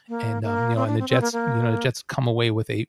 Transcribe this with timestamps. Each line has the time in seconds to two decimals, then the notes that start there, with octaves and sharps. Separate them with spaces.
0.08 A#3
0.43 A#3
0.76 C4
0.87 D4
0.99 C4
1.09 C4
1.21 A#3
1.32 A#3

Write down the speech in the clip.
and um, you know, and the Jets, you know, the Jets come away with a